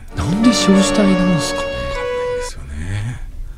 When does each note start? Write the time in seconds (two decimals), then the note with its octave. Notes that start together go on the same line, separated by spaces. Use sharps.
0.13 G2 D3 F#3 A#3 D4
0.43 D5
0.73 C#5
1.04 C#5
1.49 C#5
1.95 B4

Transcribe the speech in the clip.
なんで焼死体なんですかねわかんないんですよね。